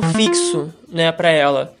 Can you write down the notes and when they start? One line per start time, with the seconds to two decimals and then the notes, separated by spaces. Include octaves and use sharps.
0.02 E3
0.14 A3
0.26 F4